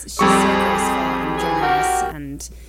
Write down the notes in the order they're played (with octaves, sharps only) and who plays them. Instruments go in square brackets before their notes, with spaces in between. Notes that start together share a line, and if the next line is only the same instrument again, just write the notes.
[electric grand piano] F2 G3 C#6 [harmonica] G#3 D5 E6
[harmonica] G#4
E3 G#4 G#5
F#4 G4 A#4